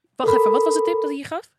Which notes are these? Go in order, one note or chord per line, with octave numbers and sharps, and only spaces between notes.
A4 A#4 B5